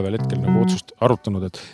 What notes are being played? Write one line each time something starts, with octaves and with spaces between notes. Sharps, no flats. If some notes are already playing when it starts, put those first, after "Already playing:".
C2
F#3